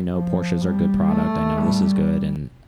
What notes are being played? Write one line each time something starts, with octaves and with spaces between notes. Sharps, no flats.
F3
G3
A3
G3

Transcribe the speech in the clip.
know Porsches are good product, I know this Mm. is good, and